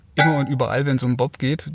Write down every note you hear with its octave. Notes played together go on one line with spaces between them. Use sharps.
D5 G5 G#5 F6 F#6 B6